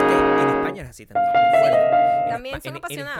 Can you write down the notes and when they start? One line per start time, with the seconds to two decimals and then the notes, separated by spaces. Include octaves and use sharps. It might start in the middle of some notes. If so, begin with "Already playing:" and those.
Already playing: C#3 F#3 A#3 D#4 G#4
1.15 F5
1.35 F5
1.53 E5
1.73 D#5
1.92 F5